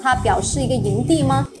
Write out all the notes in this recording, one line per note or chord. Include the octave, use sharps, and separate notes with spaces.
D1 G#1 C#2 G2
A1 F2 A2
G#1 E2 B2 D#3
D#1 A#2 D3 F3
C#2 B2 D#3 F3